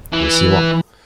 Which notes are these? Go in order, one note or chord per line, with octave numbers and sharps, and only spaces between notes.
E3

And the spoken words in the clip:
有希望。